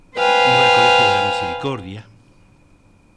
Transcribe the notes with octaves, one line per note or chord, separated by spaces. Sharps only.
B4 C5 F5 G5 G#5